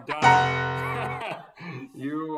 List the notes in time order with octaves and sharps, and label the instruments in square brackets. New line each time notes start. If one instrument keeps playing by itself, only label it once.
[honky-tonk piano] F1 F#5 A#5